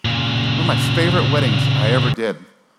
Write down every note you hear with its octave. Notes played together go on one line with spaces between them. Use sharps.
A#2 C#3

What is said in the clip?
One of my favorite weddings I ever did